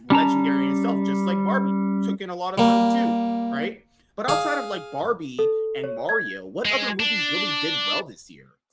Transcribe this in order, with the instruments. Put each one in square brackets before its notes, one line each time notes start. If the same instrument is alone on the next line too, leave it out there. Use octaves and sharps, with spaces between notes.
[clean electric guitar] G3 C#4 A5 A#5
[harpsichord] G3 A#3
G#4 F5
[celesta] A4
C#5
G#6
[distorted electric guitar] G#3
D4